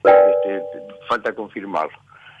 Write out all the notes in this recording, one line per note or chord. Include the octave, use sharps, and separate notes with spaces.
A#4 B4 D5 G5 G#5